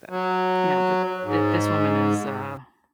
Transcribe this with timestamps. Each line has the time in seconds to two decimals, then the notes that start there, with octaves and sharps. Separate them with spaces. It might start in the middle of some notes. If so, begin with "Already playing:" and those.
0.10 F#3
1.23 G#2